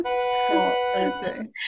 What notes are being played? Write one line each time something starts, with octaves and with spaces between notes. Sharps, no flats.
B4 F#5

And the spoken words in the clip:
哦，嗯 对，